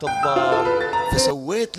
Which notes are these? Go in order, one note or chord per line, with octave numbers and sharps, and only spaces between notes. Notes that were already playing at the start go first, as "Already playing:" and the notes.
G5
E6
F4
A4
B4
A6
A#5
C4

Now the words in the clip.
الضرب فسويت